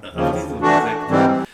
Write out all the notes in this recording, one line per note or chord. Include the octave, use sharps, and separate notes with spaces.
D#2 C#3 F3
E3 A3 D4 F#4
G#2 E3 G3 C4